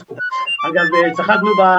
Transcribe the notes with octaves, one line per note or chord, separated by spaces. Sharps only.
F#6
C6
F7
D6
A6
C6
F#5
C#6
F6
C6